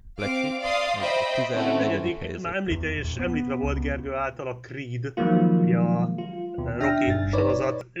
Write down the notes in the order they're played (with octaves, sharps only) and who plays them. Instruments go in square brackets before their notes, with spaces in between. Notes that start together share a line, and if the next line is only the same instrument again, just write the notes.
[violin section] C4 F5 D6
D5 F5 C6 D#6
C5 D#5 E5 G5 B5
A3 C4 C#4 E4 F#4
[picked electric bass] E2
D#1
B3
C#2
[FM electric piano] D#3 F3 F#3 G#3 A#3 F4
F4
D#2 B2
D4 E5 G5 F6 A#6
G1 G2 A6
D#4 B4 C#5 D5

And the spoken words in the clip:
Black Sheep, negy- 14. 14. helyzet. Már említés, említve volt Gergő által a Creed, ugye a Rocky sorozat.